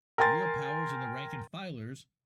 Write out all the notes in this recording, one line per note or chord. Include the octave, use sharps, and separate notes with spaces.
A#4 G5 G#5 C6 A6